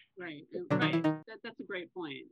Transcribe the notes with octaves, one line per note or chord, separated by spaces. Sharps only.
B2 D3 F#3 D4
D#3 D#4
E3 E4
D#3 D#4